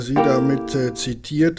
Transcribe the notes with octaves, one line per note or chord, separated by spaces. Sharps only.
A#3 E4 G4 A4 A#4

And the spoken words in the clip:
Sie damit äh, zitiert,